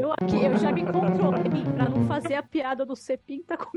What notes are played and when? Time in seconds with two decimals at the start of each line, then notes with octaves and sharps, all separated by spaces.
0.21 F#3
0.32 G#3
0.42 F#3
0.53 G#3
0.65 F#3
0.79 F3
0.94 F3
1.08 F#3
1.22 F#3
1.37 F3
1.51 D#3
1.66 C#3
1.80 C3
1.95 A#2